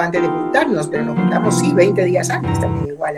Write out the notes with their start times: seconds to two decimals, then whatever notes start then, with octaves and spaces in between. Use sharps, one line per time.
0.15 B3 D#4 F4 G4 A4
0.92 A#3 A#6
1.16 F3 F#3 B3 D4 F4 C5
1.44 C3 B3 E4 F4
2.43 E2 G2 E4 A#5